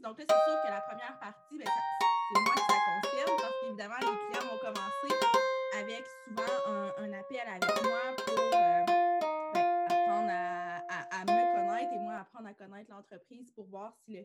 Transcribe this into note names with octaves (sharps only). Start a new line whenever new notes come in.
D#5 G5
G5 A#5
A#5 C#6
C6
C#6
G#5 C6
G#5 C6
C#5
A#4
C5
A#4
G#4
C#5
C5
C#5
C5
A#4
C5
C5
C#5
F5
D#5
C#5
C5
C5
C#5
C5
F4
F4
D#4
F4
F4
F4